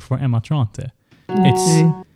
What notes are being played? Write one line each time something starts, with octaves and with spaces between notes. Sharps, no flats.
F#3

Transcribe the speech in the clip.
for Emma Trante. It's- Literally.